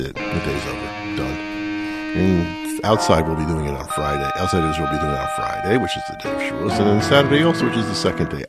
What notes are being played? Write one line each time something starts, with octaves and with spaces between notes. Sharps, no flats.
D#4 C5
F3 G3 D#4 F#4
D#5 G5 D#6
C#4 D#4
F#2 A2 F4 F#5
A#1 E3
B3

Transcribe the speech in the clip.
it. The day's over. Done. And outside, we'll be doing it on Friday. Outside Israel, we'll be doing it on Friday, which is the day of Shavuos, and then Saturday also, which is the second day